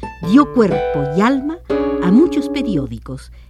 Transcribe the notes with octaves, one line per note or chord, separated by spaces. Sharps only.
A5
D3
B4 E5 F#5 G5
C#4 D4 G#4 C#5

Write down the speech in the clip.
Dio cuerpo y alma a muchos periódicos